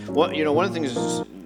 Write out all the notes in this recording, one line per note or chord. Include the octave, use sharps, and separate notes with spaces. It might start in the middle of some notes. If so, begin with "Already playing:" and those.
Already playing: G#2
F#3 C#4
A#2
F3 A#3 D#4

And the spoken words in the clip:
Well, you know, one of the things is,